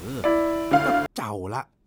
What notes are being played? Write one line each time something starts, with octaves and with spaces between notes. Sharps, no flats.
E4 D5
D2 F5